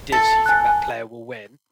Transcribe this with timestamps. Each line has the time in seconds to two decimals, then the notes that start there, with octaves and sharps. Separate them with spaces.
0.12 A4
0.46 G#5 F#6